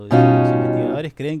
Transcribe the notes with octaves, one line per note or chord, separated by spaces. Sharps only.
B2 G3 C#4 D#4 F4 F#4